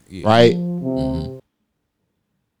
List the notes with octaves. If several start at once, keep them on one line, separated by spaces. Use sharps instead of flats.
F3
C3